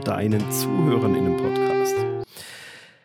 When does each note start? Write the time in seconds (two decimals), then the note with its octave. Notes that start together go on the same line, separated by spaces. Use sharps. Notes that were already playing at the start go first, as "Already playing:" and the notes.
Already playing: C#3
0.31 A#2
0.40 C3 F4
1.44 G4
1.96 A#2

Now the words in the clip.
deinen Zuhörern in einem Podcast.